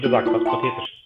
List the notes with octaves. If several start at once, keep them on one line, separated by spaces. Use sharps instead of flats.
A#3 F#4 F#6 F#7
E4 F4 D5 A5
E5 G5 A5 C6
C6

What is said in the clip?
du sagst, was Prothetisches.